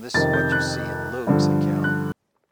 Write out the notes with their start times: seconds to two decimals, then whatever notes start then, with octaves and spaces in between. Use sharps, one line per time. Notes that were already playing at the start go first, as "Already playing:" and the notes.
0.14 F2 C3 D#3 A6
0.33 G6
0.52 F#6
1.27 G2 D3 F3
1.84 F#6